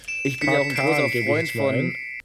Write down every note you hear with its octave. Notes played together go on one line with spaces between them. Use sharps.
D7 E7
B6 C#7
C7 D7
C7 D7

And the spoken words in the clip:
Ich bin ja auch ein großer Freund von.